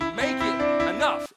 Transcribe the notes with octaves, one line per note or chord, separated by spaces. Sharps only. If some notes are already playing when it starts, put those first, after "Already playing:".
E4
C4
E4
D4
E4
D4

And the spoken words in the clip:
make it enough.